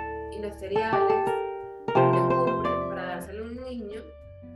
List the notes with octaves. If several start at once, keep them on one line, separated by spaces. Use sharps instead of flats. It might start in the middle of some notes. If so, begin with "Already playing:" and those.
Already playing: A2 A4
A4
G4
A4
A#4
A#4
C3 F3 C5
C5
C5
C5
D5